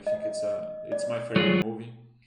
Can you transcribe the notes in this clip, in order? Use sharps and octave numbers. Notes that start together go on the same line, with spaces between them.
D#5
D5
F#3 F4 G#4